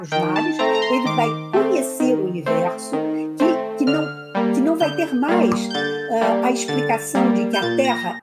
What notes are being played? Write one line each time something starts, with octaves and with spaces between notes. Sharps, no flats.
D#3 G5
A5
A3 C4 A#5
A#5
C6
D#3 D6
A3 C4
D#3
A3 C4
D#3
A3 C4
D3 F6
G3 A#3
D3 G6
G3 A#3
G6
D3 A6
G3 A#3
D3 A6
G3 A#3
G6
A#2 A6
A#6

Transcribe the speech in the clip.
os mares, ele vai conhecer o universo, que, que, não, que não vai ter mais uh, a explicação de que a Terra